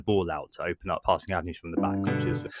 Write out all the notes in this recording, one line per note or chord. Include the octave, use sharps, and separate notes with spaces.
G2
B2 D3 B3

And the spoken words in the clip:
ball out to open up passing avenues from the back, which is